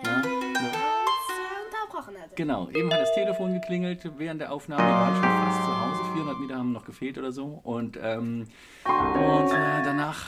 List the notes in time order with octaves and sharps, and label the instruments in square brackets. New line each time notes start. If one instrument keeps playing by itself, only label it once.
[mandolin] F4
B4
F#4
G5
A4
C6
F#4
[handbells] A#4
E5
[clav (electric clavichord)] A#2 D#5 [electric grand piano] F#3 [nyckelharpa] C6 D6
[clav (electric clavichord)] G#2 G4
[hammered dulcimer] D3 F#4 [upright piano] G5 C6 [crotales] C#6 G6 A#6
[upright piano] C2
[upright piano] C4 C#4 C#5 [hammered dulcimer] F#5 D6
[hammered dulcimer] E5 F5 [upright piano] G#6 A6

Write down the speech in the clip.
ja, ähm, ne? Uns äh, unterbrochen hat. Genau, eben hat das Telefon geklingelt während der Aufnahme. Wir waren schon fast zu Hause, 400 Meter haben noch gefehlt oder so. Und, ähm, und äh, danach